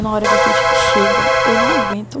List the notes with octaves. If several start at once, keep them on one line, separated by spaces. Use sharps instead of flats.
B4 C5 E5 G#5 C6 C#6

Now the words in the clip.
na hora que eu fiz, chega, eu não aguento